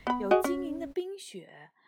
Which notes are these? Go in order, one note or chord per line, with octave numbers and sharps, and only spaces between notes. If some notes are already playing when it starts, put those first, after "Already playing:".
B3 B5
F#4 G#4 D#5
C#4